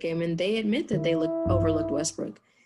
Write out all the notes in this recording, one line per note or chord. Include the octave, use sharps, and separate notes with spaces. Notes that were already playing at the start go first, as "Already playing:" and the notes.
D#3 E4
A#1 G2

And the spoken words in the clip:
game and they admit that they looked overlooked Westbrook.